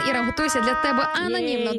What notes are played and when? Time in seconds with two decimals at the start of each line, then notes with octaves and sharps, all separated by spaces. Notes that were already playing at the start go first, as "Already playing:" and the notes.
Already playing: E4
0.38 D#4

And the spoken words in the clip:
Іра, готуйся для тебе анонімно Єй.